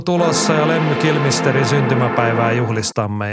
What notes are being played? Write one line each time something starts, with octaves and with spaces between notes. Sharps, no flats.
E3 G#3 A#3 C4 F4 A4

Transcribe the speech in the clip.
tulossa ja Lemmy Kilmisterin syntymäpäivää juhlistamme